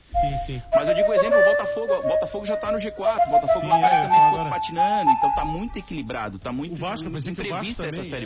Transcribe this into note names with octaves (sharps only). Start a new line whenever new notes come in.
F5
E5
D#5
D#5
C#5
D5
C#5
D#5
D#5
E5
F5
F5
E5
G#5
F#5
G5
A5
G#5
A5
G#5